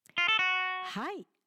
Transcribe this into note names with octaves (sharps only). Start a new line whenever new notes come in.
F4
A4
F#4